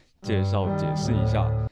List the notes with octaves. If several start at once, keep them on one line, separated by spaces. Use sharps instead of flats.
G2
D#3 G3
D2 A2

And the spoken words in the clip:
介绍解释一下。